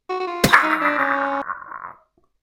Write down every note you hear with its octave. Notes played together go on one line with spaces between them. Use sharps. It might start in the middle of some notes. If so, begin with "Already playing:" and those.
F#4
F#4
F4
D#4
D4
C#4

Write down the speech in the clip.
啪，